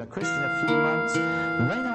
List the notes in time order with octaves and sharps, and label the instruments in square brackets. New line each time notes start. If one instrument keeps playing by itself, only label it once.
[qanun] E3 [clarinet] F5
[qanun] A#3 E4
E3